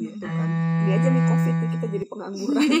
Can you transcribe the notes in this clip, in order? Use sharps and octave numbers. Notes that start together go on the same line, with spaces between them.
E3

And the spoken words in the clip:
gitu kan ini aja nih covid nih kita jadi pengangguran